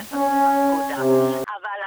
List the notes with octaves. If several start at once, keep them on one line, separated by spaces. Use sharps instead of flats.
C#4
C3